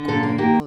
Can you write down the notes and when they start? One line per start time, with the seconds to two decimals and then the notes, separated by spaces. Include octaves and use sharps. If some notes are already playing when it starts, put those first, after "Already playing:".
Already playing: D3
0.08 A#2 A4
0.23 A#3
0.38 A#3 G4